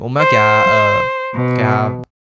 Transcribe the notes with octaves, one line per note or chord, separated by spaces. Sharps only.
C5
B2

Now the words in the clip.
我们要给他呃，给他